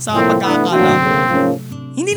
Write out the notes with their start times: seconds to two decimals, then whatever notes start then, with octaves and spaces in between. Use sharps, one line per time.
0.14 A2 F3 A#3 C4
0.42 E3 A3 B3 D4
0.71 A2 F#3 A#3 C4 D4 F#4
1.00 D2 C#3 F#3 A#3
1.28 G#2 F3 A#3 C#4